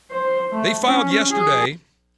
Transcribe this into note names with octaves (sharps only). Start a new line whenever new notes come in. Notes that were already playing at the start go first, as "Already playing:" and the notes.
C5
A3
C#4
G#4